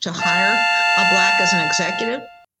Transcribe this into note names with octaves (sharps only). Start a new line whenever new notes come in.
F5 A5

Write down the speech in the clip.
to hire a black as an executive.